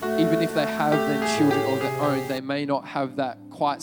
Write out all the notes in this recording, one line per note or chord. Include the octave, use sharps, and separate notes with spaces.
A3 F#4
A3
A3 G4
G#4
A2
G4
C3 G#4
G4